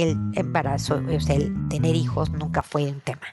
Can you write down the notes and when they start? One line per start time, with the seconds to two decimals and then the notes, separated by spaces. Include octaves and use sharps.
0.08 G#2
0.37 B2
0.64 A1
0.88 C3
1.11 D#2
1.38 G3
1.56 D2
1.79 B2
2.11 G#1
2.27 E2